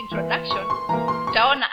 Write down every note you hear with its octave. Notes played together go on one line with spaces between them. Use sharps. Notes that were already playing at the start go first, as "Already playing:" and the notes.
Already playing: C6
E3 A#3
C#6
C6
E3 A#3 A#5
C6
C#6